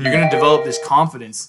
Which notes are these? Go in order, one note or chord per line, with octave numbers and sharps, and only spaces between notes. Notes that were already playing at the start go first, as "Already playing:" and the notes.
E5
D#5
G5
A#4